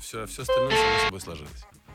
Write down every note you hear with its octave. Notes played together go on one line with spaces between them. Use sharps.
C5
A3 A#3 A4